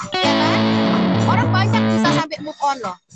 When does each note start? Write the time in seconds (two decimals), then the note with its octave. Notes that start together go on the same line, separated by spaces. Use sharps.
0.14 F#4
0.24 A2 C#4 E4
0.55 A3
0.85 F#3
1.14 A2
1.45 A2
1.74 A3
2.04 C#3 D4